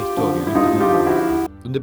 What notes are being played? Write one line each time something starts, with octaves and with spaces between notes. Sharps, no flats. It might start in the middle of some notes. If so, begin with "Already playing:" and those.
Already playing: F4 G4
D3 F3
E4
G2 D#4 F4
F4 G4
D3 F3
E4 F#4